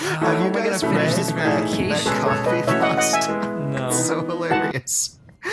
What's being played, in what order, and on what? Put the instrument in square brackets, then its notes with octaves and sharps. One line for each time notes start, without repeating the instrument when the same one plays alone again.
[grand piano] A3 D#4 F#4 A4 C#5 [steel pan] E4
[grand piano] B2 A3 C#4 [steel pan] E4
[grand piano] A2 E3 A3 D#4 G#4
[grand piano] B2 G#3 C#4 G#4 B4 [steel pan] A4
[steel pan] A4 C#5
B4 D#5
[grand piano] E3 A3 C#4 F#4 [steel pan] C#5 E5
[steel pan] D#5 F#5
D#5 F#5
E5 G#5
[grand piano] G#3 B3 E4
E3 B3 D#4
[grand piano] E3 G#3 B3 F#4 [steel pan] F#5 A5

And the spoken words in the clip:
Uh, Have how you am I gonna guys finish read this that, that verification? copy post? no. so hilarious.